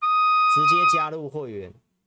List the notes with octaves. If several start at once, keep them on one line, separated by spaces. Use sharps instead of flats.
D#6